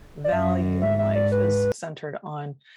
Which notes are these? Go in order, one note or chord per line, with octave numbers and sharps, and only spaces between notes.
D5
F#2 E5
G#2 E5
E5
D5
B4